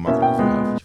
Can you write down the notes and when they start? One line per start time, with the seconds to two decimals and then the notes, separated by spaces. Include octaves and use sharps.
0.07 B2 A#3 C#4 E4 E5
0.22 G5
0.38 A#2 G#3 B3